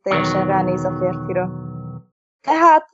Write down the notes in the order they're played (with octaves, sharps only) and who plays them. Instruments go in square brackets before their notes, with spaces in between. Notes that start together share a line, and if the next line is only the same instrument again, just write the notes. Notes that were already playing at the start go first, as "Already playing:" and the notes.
[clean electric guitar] B1 E2 D#3 F#3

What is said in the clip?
teljesen ránéz a férfira. Tehát